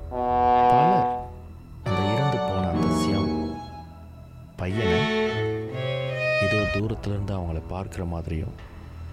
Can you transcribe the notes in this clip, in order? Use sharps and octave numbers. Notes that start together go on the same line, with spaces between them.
B2
F#3 A4 D5 F#5
D#2 G#2 E3 F#3 G#5 C#6
G#5
A3 F#4 A4
A2
C3 C#5
D#5